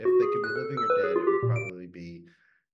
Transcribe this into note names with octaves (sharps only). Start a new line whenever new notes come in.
F#4
G#4
F#6
A4
E6
B4
G#4
F4
G4
A#2
D7